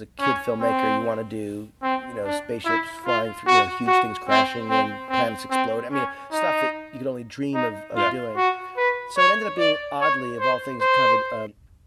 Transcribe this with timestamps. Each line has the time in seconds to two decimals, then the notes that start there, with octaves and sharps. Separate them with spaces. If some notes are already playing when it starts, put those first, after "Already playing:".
0.20 C#4
0.60 C4
1.83 C4
2.24 D4
2.65 E4
3.06 F4
3.47 F#4
3.87 F#4
4.29 C4
4.69 C4
5.09 C4
5.50 C4
5.92 C#4
6.32 D#4
7.54 D#4
7.96 F4
8.36 F#4
8.77 B4
9.17 C#5
9.58 D5
10.00 C#5
10.40 C5
10.81 C5